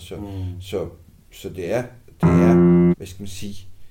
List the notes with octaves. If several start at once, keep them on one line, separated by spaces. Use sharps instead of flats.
F2